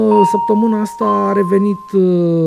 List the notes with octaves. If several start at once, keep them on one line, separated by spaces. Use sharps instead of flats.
A#5
C6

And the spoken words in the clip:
săptămâna asta a revenit